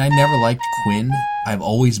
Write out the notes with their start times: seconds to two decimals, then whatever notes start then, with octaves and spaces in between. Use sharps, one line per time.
0.11 A#5
0.60 A#5
1.11 G#5